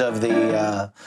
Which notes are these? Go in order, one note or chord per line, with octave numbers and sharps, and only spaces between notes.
E3
G3 A#3 D4 E4
E3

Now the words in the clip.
of the uh,